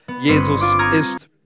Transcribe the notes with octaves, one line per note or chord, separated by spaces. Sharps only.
B3
G1 C4 B4 C6 C#7 D#7
F4 D6
A#5 C#6 D#6 F6 G#6